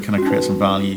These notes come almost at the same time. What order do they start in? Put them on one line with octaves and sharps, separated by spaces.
F#4 C#4 D#4 B4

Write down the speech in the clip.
kind of create some value